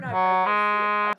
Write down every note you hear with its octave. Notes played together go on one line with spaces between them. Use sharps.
F#3
G#3